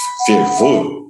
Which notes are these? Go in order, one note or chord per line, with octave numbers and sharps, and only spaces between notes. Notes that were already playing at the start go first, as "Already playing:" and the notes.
Already playing: B5
F#5
E5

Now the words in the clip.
fervor,